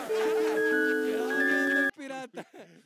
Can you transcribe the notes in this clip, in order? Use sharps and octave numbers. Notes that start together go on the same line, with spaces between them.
A4
D#4
D#4
A4 G#6
C4 F#6
A4
C4
F#4
C#4 G#6
A6
C#4 A6
C#4 G#6